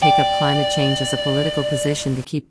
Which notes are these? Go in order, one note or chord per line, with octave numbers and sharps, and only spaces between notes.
D5 G5